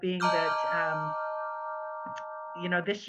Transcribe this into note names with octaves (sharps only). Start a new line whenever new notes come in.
D#5 A5 A#5 D6 F6 G6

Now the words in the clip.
being that um, you know this